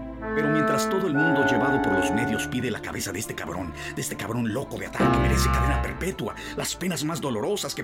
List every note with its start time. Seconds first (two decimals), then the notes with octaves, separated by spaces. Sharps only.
0.22 A3
1.15 A2 C#3 C#4 D4 F#5
5.00 C2 A#2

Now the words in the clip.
Pero mientras todo el mundo llevado por los medios pide la cabeza de este cabrón, de este cabrón loco de atar que merece cadena perpetua, las penas más dolorosas que